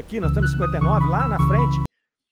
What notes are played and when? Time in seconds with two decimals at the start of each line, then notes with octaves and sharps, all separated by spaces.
0.23 C#2 C#3 E3 E6
0.42 F#6
0.62 D#6
0.81 C#2 C#3 E3 C#6
1.00 B5
1.19 E6
1.39 C#2 C#3 E3 C#6
1.58 B5